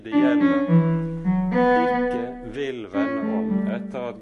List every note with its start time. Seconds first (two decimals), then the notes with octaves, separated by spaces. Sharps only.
0.12 D4
0.40 C#4
0.68 E3
1.24 F#3
1.52 B3
2.94 C#4
3.21 A3
3.49 G3